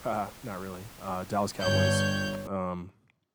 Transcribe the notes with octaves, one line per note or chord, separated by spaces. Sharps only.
G1 G2 C#5 G6